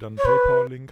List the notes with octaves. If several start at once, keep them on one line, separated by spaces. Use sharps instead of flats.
C#5
B4